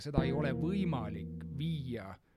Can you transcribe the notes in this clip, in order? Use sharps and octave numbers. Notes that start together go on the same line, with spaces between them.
E2 E3 F3 A#3